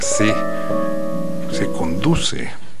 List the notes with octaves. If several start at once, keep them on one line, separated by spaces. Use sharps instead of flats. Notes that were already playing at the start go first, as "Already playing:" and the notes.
C#5
D5
D#5
F3 A3 C4 D#4 D5 E5
D#3 G3 A#3 D#4 C#5 D#5
F3 A#3 C#4
E3 A3 C4 E4 B4 C#5
A#2 F3 A#3 D#4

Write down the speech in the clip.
se, se conduce